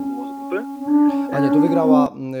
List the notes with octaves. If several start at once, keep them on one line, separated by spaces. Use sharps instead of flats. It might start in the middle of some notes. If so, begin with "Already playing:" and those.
Already playing: C#4
C#4
D4
C#4
C#4
D4
C#4
C4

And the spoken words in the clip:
było z grupy. A nie, tu wygrała